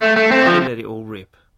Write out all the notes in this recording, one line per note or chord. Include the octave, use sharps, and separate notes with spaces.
A3
A3
C4
F3